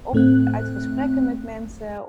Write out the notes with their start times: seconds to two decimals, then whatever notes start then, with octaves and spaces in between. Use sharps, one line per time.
0.13 A2 A3 C4 F#6